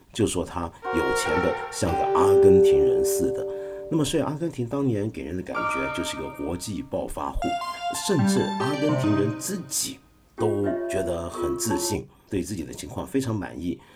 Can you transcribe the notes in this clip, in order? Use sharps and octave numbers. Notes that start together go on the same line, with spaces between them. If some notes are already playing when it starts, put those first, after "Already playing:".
F#4 A#4 C5
A4 F5 G5
D3 G4
D#4 D6 F6 D7
F5
C6
F5
A5
G3
A5
G4
D5
C3
D#4
C#4 F4 G4
B4 C#5 D#5 E5 C6
F4 G#4 A#4 C#6
E4 G#4 C#5 A5 B5